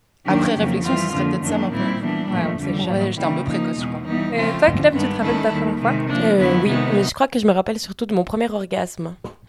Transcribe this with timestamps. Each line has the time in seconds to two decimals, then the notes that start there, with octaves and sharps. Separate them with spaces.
0.25 D#3 F#3 A#3 D4 G4
0.54 F2 C#3 F#3 A#3
0.83 E3 G3 C4 F4
1.12 F2 D3 F3 A#3
1.42 F#2 D#3 F#3 A#3 D4
1.72 A#2 G3 C4 E4
2.00 E3 G3 B3 D4
2.29 A#2 F3 A3
2.58 F2 D3 G3
2.87 A2 F#3 A#3
3.17 C#3 E3 G3 A#3
3.46 F3 A#3 D#4
3.75 E2 B2 G#3
4.04 E3 G3 B3 D#4
4.33 C#3 F3 A3 C4 F4
4.62 D2 D3 F3
4.92 G2 D#3 G#3 B3 D4
5.21 D#3 G#3 C#4 E4 A4
5.49 D#2 D#3 G3
5.79 C3 D#3 G#3
6.09 F3 A#3 D4
6.38 F2 D3 F#3 B3 E4
6.66 C3 D#3 G#3 B3 D#4